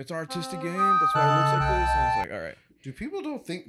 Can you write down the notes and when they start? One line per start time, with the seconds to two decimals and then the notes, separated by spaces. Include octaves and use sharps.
0.29 C4
0.77 G5 D#6
1.15 C#3 A4 D#5 A5 F#6
1.60 B1 G5 A5